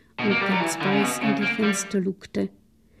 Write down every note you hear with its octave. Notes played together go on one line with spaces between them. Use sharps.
B2
A#3
G3
F#3
E3
D3
C#3
B2
C#3
A#3
G3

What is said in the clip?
und ganz weiß in die Fenster lugte.